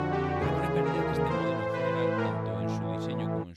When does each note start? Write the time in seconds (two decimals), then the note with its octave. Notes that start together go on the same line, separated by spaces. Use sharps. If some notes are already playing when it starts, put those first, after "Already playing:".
Already playing: F2 D3 F#4
0.12 G4
0.40 D#2 C#3 E3 G#4
0.85 A#4
1.29 A2 E3 C5
1.73 B4
2.17 A2 E3 A#4